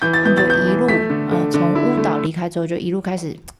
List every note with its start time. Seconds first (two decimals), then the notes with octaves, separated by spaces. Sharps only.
0.02 E3 G6
0.13 A6
0.24 B3 G6
0.37 A6
0.45 B3
0.50 G6
0.67 E3
0.88 A3 B6
1.10 D3
1.32 D3
1.54 D3
1.75 E4
1.97 A3